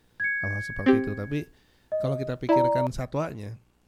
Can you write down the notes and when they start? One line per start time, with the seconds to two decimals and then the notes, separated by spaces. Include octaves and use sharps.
0.20 G#6 C#7
0.86 C4 G4
1.92 D#5
2.49 E4 D5 A#5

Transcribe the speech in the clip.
hal-hal seperti itu. Tapi kalau kita pikirkan satwanya,